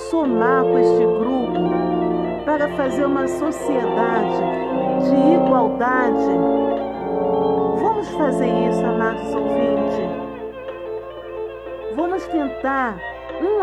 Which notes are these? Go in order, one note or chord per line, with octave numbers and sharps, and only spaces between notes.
A#2 F3 A#3 F4 A4
F#2 F3 A#3 D#4 F#4
F2 C3 F3
F3 C4 F#4 A#4
D#3 F#3 C4
A2 A3 C#4 F#4
F2 C#3 F#3 A3 C#4
F3 A3 C#4
F2 C#3 A3 C#4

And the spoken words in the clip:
somar com este grupo para fazer uma sociedade de igualdade, vamos fazer isso, amados ouvintes. Vamos tentar um